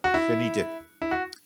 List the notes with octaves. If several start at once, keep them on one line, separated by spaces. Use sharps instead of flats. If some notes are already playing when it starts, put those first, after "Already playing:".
F#4
E4
E4
F#4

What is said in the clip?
genieten.